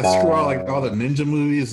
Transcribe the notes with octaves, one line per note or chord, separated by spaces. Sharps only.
F#2 F#3 G#5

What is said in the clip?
Screw all like all the ninja movies.